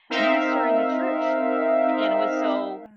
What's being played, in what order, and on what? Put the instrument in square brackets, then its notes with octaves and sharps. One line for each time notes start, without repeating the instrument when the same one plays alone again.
[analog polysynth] C4 D#4 A#4 E5 F5